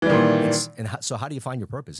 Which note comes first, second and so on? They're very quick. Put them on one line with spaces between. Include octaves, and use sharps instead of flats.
E3 G3 D#3 A#2